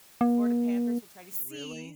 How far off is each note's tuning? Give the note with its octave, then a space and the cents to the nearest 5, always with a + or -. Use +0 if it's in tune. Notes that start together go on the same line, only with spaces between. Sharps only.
A#3 +45